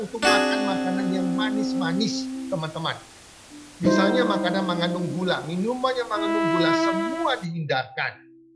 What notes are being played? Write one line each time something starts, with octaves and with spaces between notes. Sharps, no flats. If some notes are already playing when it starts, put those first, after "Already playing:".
C4 D4 F#4 G#4
G3 D#4 E4 C5
E4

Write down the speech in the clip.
untuk makan makanan yang manis-manis, teman-teman. Misalnya makanan mengandung gula, minuman yang mengandung gula semua dihindarkan.